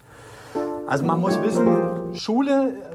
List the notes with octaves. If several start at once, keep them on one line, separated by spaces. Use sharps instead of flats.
D4 F4 A4
F#3 A#3 B3
G3 A3 D#4 F4 G4 C#5
F3 A#3 A#4 C5
E3 F3 F4 G4 G#4 C5